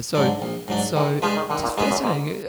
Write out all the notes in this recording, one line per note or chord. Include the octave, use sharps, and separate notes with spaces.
G#2 D3 F#3 D4
A#1
G#2 F#3 D4
G#2 D#3
F3 G#3 D4 G#4 B4
D#3
D3 D#3
A#2
G#2 G#3 D4 G#4 B4
F#2
G#2 D3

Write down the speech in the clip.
So so just fascinating.